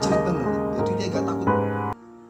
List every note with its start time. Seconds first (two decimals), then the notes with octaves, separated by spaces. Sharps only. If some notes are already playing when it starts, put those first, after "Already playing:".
Already playing: D#2 C#3 G#3 D#5
0.11 D#2 D#5
0.46 C#3 G#3
0.79 G#2 A#4
1.13 G3 C#4
1.47 G#2 B4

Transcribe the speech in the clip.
jelek banget. Jadi dia gak takut